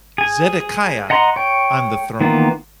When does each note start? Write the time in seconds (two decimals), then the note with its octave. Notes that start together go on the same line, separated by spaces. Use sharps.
0.18 G#4 G#5
1.10 D#5 F#5 A#5 C6
1.36 C#5 G5
2.20 D#3 E3 A#3 B3 F4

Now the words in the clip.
Zedekiah, on the throne.